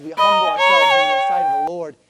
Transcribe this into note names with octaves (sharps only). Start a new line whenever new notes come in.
D#5 B5
A#5
G#5
C#5 A#5
B5
A#5
G5